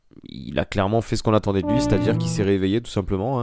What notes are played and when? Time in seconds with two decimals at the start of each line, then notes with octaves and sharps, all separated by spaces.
1.63 A#1 D4
1.98 A#2 E3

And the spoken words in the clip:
il a clairement fait ce qu'on attendait de lui, c'est-à-dire qu'il s'est réveillé tout simplement.